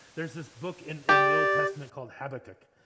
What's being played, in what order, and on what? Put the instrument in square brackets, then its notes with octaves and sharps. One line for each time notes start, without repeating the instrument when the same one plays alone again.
[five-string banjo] G4 [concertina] D5